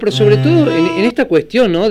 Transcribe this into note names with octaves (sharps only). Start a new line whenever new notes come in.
C3
E4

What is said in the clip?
Pero sobre todo en, esta cuestión, ¿no?